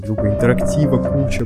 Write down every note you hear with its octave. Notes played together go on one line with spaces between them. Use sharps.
C2 D5
C3 F#3 C4 D#5
C2 D5
C3 F#3 C4 C5
G2 D5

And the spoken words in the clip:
другой интерактива куча